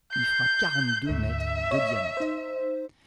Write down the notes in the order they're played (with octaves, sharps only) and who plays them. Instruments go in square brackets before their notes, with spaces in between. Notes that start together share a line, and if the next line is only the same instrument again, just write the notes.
[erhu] G6 [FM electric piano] C7
[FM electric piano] D2 G#2 D3 [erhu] E5
[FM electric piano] C#5 D#5
D#4 C5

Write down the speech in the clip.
il fera 42 mètres de diamètre.